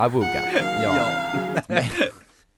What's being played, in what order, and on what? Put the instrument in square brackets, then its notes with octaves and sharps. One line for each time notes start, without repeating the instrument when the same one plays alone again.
[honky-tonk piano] G#2 F3 G#3 [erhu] F#5
[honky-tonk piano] D#2 C#3 F#3 A#3 D#4 [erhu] F5
[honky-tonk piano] C2 C3 E3
C#3 F#3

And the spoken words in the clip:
Avuga. Ja. Ja. Nej.